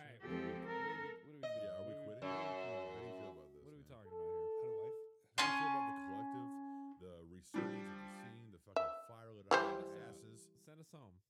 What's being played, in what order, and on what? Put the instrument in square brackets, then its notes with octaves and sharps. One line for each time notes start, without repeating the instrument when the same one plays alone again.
[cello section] F3 G#3 C4 G4 A4
A4 A#4
[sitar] D#5
F#2
[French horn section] A4
[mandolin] C#4 G#5 A5 C6
[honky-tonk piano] F3 G3 D4
[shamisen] E5
E3 G3 C5